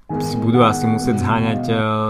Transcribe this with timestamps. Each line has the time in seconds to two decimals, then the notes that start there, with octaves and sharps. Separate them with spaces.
0.09 G#2 D#3 G#3 B3 G#5
0.54 F#5
0.99 B2 G#3 B3
1.45 F5
1.52 D#5
1.60 F5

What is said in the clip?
si budú asi musieť zháňať uh,